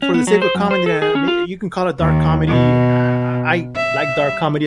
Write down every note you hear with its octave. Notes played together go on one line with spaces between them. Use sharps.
C#4
B3
F#3
C5
F#2
C5
A4
G#4
C#4
F4
D#2
B2
E5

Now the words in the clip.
for the sake of comedy, you can call it dark comedy. I, I like dark oh. comedy